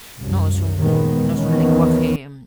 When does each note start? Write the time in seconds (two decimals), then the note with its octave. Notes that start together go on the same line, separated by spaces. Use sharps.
0.19 C2 F#2
0.76 D#2 A#2 D#3 G#3 B3
1.33 D#2 D#3 E3 B3 C#4